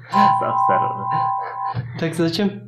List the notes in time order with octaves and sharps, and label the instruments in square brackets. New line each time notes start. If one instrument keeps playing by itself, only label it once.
[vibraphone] G5 B5 C6